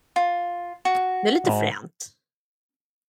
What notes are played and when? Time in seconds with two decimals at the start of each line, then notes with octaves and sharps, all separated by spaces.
0.16 F4
0.85 F#4